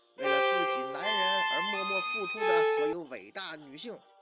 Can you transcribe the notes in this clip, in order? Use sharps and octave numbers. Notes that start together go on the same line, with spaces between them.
G4 C5
A5 C6
D#6
A4 G#5